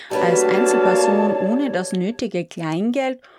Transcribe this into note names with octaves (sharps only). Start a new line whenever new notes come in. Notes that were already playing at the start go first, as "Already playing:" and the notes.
G3 A3 A#3 D4 F#4 B4 C#5 A5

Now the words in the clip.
als Einzelperson ohne das nötige Kleingeld